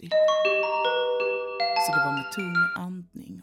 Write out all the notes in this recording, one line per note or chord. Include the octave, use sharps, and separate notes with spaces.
D#5
C#6
G4
A#5
B4
G4
F5
A5
F6
F7
D7
F6